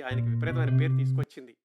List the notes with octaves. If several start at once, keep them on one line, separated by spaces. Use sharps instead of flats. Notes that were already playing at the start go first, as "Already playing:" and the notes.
A#2
B2
C3